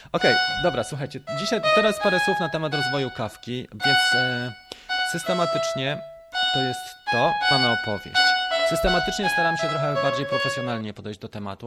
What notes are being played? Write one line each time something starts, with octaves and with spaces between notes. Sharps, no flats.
F#5
E5
D#5
G#5
F#5
F#5
F#5
E5
F#5
G#5
F#5
F#5
E5
F#5
G#5
E5
C#5
C#5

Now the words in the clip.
Okej, okay, dobra, słuchajcie. Dzisiaj teraz parę słów na temat rozwoju kawki, więc e, systematycznie to jest to. Mamy opowieść. Systematycznie staram się trochę bardziej profesjonalnie podejść do tematu.